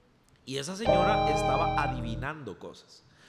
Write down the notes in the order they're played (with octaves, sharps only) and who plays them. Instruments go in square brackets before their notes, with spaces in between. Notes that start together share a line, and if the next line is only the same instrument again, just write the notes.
[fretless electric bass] E1 D#3 [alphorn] G#3 [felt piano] C5 D5 [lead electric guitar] G5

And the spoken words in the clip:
Y esa señora estaba adivinando cosas.